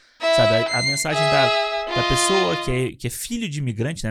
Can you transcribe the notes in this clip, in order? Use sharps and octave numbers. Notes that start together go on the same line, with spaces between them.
E4 E5
C7
G#4 E5
F4 D#5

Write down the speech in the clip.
Sabe? A, a mensagem da, da pessoa que é, que é filho de imigrante, né?